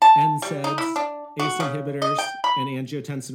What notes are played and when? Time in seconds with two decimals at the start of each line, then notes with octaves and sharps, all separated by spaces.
0.02 A5
0.42 G3
0.64 D#4
0.78 E4
0.96 D4
1.40 F#4
1.60 C#3
2.02 D#5
2.19 G5
2.44 B5